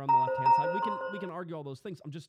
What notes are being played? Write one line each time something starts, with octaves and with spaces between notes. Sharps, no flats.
A#5
C5
A#5
C5
C6
C5